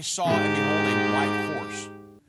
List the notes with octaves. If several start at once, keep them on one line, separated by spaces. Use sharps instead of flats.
G#2 G4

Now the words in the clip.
saw and behold a white horse.